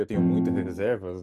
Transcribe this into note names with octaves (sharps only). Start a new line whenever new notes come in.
A2 F3 C4 D#4